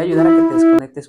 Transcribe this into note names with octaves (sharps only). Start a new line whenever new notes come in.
F#4
E4
E4